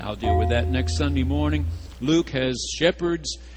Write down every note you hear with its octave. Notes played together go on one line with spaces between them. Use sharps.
E2 F#4 F5 A5